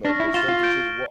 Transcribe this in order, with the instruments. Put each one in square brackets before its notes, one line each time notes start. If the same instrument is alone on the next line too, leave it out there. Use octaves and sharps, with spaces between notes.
[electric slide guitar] D4 [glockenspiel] C#6 F6 A#6
[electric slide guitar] E4
[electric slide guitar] F4 [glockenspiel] F6 A6 E7 G7
[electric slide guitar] F4
[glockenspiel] G6 D7 G7